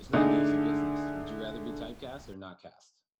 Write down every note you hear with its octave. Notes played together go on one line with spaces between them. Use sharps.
D3 A3 D#4 G#4